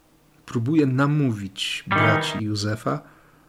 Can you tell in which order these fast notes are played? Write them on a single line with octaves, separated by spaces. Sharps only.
G3 D#3 E3 D#4